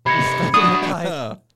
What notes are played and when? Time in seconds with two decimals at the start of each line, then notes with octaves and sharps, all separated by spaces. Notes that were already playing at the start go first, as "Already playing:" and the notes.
0.06 C3 D#4 B5 G#6 C#7
0.54 D4 F#4 D#6